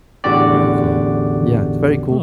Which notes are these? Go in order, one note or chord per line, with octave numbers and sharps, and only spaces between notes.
A1 E2 D3 F#4 G4 D5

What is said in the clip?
Very cool. Yeah, it's very cool.